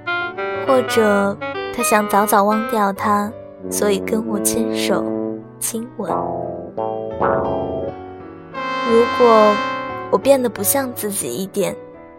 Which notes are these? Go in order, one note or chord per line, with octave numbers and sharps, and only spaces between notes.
F4
G3
C3
B3
C#4
G4
D#5
G#3
C4
F#2
A2
F2 E3
A2
C#2 F#2 A2 C3
C4 C#4 C5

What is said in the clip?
或者他想早早忘掉他，所以跟我牵手、亲吻。如果我变得不像自己一点。